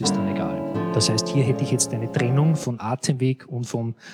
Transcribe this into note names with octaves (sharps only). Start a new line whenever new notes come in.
D3 G3 A#3 C#4 E4
D3 F3 A3 C#4
A#2 F3 G#3 C#4 F4
D3 F3 A3 C#4